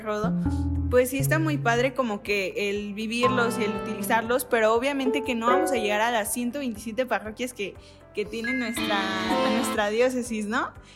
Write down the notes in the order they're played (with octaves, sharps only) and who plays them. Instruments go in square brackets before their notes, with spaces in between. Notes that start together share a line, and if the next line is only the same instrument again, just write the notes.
[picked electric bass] F3
E2 B2 C#4 D4
C#3
[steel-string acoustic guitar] B2 [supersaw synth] G3 [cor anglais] A4 [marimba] C6
[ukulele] A4
[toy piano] F#4 C5 [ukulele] C#5 F#5
[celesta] G#6 C7
[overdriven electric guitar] A3 E4 [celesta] D#4 D#7 G7
[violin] C4 C5 [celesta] F#5 A#5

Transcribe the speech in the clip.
Rodo, pues sí está muy padre como que el vivirlos y el utilizarlos, pero obviamente que no vamos a llegar a las 127 parroquias que, que tiene nuestra, nuestra diócesis, ¿no?